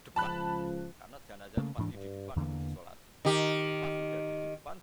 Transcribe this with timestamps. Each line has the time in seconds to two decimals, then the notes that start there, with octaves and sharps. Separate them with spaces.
0.16 C#2 F3 A5 B5 F#6
1.57 C#3 A3 A#3
1.77 D2 G#2 E3 D4
1.94 G2
2.36 E2 D3 E3 A#3
3.25 D#3 G4